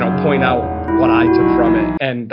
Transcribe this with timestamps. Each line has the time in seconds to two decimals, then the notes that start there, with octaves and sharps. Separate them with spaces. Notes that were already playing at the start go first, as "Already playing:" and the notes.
Already playing: F#2 D#4
0.11 C#3
0.36 E2
0.63 E1
0.88 G3 E4
1.07 E4
1.14 A#2
1.27 F#4
1.40 B1
1.46 E4
1.66 E3 D#4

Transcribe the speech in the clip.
know point out what I took from it, and